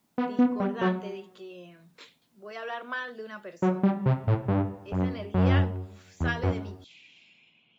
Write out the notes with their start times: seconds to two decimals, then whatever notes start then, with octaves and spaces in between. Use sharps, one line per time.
0.18 B3
0.39 B3
0.60 G3
0.81 F#3
3.62 F#3
3.83 G3
4.06 C3
4.27 A2
4.48 G2
4.92 F#2
5.34 F#2
6.20 E2
6.43 F#2